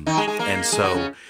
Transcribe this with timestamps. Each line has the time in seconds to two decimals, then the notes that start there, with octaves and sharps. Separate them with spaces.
0.06 D#3 D#4
0.17 G#3 G#4
0.28 G#3 G#4
0.39 A#3 A#4
0.72 G#3 G#4
0.83 F#3 F#4
0.94 C#3 C#4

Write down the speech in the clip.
And so